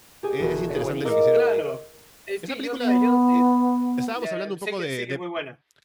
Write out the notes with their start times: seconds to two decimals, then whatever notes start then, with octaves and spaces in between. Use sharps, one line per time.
0.23 G4 G#4 G#5
0.40 E1 E3 F#4
0.75 G#4 F5
1.05 A#4 D#5 A#5 D6 E6 F6
2.81 B3